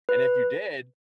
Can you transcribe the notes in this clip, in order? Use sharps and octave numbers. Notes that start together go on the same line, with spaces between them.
B4